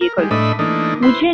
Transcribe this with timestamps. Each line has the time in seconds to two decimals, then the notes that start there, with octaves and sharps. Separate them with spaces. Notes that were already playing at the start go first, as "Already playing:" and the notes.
0.01 A#4
0.18 G3 G#3
0.31 A2 A3 D4 D#5 E5 B5
0.59 E3 A3 A#3 D4 D#4
1.03 E4 B4 C5 C6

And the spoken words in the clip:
ये कर लूँगी मुझे